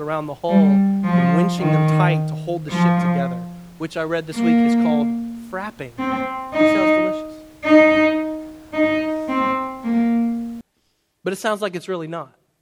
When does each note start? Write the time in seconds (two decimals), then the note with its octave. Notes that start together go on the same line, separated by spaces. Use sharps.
0.49 G3
1.04 F3
1.58 D#3
2.69 F3
4.33 A#3
5.99 C4
6.53 D#4
7.64 D#4
8.73 D#4
9.28 C4
9.83 A#3